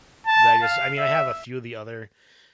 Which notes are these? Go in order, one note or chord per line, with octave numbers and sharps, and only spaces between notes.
A5
F5
E5